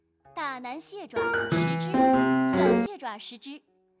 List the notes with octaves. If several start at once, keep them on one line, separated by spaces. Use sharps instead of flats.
A#4
F#6
E3
C4
C3
F#2
A#3